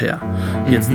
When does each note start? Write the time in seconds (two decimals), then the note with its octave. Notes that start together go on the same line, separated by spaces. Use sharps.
0.21 F#2 A2
0.47 B2
0.54 A2